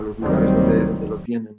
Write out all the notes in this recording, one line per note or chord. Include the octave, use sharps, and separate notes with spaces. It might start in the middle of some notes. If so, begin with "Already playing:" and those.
D2 C3 D#3 F#3 G3 C4